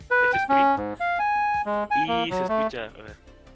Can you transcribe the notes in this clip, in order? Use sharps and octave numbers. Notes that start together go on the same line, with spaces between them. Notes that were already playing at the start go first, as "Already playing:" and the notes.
B4
G5
C#4
G#2
F5
G#5
G#3
G#5
A#3
F#3
A3